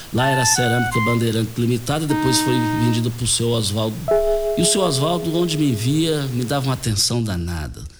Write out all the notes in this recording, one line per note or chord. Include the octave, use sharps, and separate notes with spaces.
A5
F#5
C6
D#4
G#4 E5